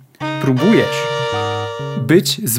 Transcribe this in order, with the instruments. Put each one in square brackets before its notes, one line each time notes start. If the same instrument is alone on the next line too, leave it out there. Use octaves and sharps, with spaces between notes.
[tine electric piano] C#3 [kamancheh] D#4
[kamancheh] A#4 D5
[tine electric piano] G#2 F#5 D#6
C#3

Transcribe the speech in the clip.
próbujesz być z